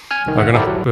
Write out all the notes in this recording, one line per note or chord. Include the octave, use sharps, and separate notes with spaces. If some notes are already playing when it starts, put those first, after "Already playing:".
G#5 F6
C2 D#3
G1 E5 F#5
E4 G4 A4 A#4 C5 D5
F#3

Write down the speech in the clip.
aga noh,